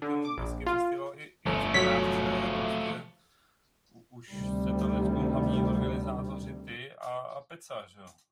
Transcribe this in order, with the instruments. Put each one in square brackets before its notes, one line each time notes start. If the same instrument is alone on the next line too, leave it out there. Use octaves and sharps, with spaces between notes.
[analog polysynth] D3
D6
A#1
F4
[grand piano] G1 [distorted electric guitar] F3 A3
[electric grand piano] F#3 C#5 [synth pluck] B6
[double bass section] D2 C3 D#3 G3